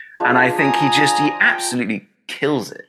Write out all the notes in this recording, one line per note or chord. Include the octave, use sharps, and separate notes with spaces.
F3 G#3 D4
G#5 A#5 D#6
G5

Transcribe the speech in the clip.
And I think he just he absolutely kills it.